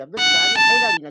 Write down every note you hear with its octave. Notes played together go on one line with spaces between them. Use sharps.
F#5
A5